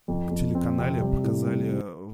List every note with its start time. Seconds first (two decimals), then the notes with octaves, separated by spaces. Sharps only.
0.08 F2
0.31 F2
0.55 C4
0.78 C3
1.01 G3
1.23 A2
1.46 G3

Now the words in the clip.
телеканале показали